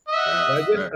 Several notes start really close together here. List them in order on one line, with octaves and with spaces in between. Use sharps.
D#5 E5 F#5